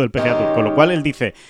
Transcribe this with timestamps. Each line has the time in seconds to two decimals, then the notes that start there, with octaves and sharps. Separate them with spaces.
0.17 D#3 G#3 C#4 G4 C#5